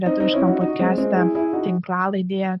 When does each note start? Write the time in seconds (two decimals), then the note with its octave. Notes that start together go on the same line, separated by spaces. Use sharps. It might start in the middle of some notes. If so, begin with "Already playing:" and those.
0.06 C4 D#4
0.20 C4 D#4
0.33 C#4 E4
0.47 D#4 F#4
0.61 D#4 F#4
0.79 G#3 C4
0.98 G#3 C4
1.16 E4 G#4
1.35 E4 G#4
1.53 D#4 F#4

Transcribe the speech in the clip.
lietuviškam podcast'e tinklalaidėje